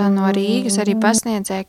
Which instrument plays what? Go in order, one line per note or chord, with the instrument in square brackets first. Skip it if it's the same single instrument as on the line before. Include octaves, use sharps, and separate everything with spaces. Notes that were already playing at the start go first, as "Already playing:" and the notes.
Already playing: [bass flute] G3
A3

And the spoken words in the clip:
no Rīgas arī pasniedzēja